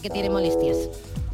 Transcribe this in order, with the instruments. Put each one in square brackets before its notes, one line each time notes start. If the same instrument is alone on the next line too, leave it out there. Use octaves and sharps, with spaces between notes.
[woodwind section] E2